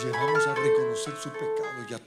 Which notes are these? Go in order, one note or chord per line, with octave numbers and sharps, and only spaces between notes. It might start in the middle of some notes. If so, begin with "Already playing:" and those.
Already playing: A3
G#5 B5
A4
B5
F5 A5
A3
A4 C5
E4
A3
A4
G#4